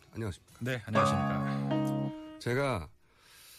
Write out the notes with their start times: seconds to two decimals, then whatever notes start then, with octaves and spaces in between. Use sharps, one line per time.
0.95 C#2 C#5 D6 D#6
1.71 D#4